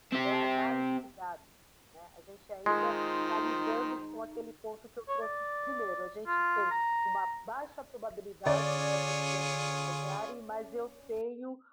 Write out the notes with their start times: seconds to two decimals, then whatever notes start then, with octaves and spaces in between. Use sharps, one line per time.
0.13 C4 G4
2.66 D#3 G#3 D#4 F4 C5
5.08 C#5
5.22 D5
6.27 F4
6.71 A#5
8.46 D3 C#4 F4 G#4 C#5 D5